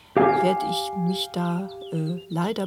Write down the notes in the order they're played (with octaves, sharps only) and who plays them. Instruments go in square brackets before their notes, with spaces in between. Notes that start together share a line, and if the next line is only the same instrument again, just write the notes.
[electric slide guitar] G4 F5 G#5